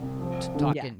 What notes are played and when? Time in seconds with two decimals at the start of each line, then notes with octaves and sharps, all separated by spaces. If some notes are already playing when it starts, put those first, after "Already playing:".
Already playing: C2 C3
0.19 F3
0.55 D3